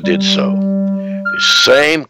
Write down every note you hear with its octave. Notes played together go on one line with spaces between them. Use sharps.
G3
F6